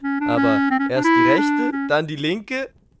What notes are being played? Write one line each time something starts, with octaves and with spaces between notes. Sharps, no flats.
C#4
D4
C#4
C4
C#4
D4
E4
D4
C#4